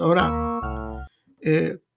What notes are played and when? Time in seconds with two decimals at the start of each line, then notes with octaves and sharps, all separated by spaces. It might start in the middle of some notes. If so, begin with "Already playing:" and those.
0.19 D#2 A#3 A#5 B5 C#6 E6
0.62 C2 A2 F#5 F6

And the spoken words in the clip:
Ahora, eh,